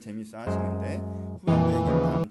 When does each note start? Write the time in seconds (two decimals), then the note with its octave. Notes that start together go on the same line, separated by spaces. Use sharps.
0.47 F#2 G#3 C5
1.47 F2 A#2 E3
1.86 D#2 C#3 F3